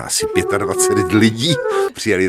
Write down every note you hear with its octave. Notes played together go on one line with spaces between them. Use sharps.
A4
F#4
G4
G4
F#4
C5
B4
A4
G4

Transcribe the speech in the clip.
asi 25 lidí přijeli